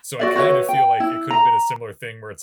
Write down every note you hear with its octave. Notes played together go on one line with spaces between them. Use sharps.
F#4 D5 E5
F#4 B4 C#5 E5
G5
E4
A#5